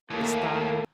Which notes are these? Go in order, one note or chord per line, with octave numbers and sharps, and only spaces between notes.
D#2 A2 A#3 A4